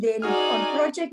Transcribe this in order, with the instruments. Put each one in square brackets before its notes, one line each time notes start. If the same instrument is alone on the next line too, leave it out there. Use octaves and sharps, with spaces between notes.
[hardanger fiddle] D#4 [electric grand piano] F#4 G#4 F6 [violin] D5 G#5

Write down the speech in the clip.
then on project